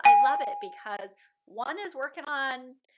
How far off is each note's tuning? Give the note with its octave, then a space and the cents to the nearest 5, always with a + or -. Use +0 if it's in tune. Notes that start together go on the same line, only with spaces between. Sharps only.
G#5 -25